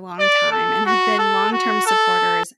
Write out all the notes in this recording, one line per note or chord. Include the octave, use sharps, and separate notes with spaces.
D5
A4
F#4
A4
F#4
A4